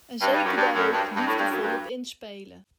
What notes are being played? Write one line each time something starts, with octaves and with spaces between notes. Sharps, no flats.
G2
G2
F#2
G2
F#2
G2
G2
A2
G2
F#2
G2